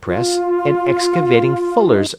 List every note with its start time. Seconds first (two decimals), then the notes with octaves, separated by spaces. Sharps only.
0.07 F4
1.87 D#4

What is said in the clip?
press in excavating fuller's